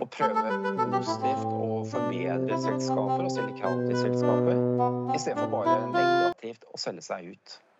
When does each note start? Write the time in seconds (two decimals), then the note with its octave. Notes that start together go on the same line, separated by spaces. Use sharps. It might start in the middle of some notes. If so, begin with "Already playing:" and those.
0.21 A3 A4
0.35 A4
0.50 G3 B4
0.64 B4
0.78 B2 A4
0.92 G4
1.07 A2 E4
1.21 C4
1.36 A2
1.93 B2 D4
2.21 C3
2.50 C3 E4
2.63 E4
2.70 D4
2.88 C4
3.08 C4
3.36 B4
3.65 B2 C5
3.93 B4
4.22 D4
4.79 B3
5.08 C4
5.36 A2 D4
5.64 B2 E4
5.93 C3 F4